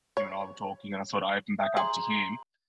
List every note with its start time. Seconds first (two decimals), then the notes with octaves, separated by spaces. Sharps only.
0.17 C#5
1.59 E5 D#6 G6
1.77 G#4 A#5 C6 F#7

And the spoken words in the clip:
him and I were talking, and I sort of opened back up to him.